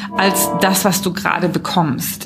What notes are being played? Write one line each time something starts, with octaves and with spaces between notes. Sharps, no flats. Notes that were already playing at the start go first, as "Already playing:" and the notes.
D3 A#3 E4